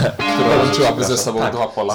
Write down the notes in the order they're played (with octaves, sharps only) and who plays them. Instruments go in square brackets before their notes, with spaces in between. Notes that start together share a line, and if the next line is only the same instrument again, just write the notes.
[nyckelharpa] D4 [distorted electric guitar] G#4 C6 [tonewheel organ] F5